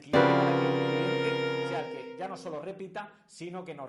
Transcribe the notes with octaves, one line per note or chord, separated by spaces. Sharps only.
C#3 F3 C4 F#4 G4 A#4 B4 D5